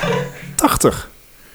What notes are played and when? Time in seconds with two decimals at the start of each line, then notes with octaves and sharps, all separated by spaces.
0.03 D5
0.08 A#4
0.13 B4